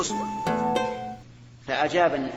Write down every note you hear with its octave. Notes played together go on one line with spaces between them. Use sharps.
G#3 A5
E2 A3 B4 F#5
C5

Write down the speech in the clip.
أسوة. فأجاب